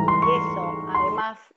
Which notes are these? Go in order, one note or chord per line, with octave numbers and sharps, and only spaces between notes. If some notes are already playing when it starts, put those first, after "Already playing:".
Already playing: G#2 E3 G3 A#5
C6
C#6
C6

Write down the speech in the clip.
eso, además,